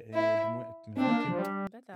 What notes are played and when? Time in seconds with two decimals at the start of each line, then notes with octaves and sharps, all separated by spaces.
0.14 E4
0.97 C4 D4
1.07 A#3
1.28 F3
1.39 G3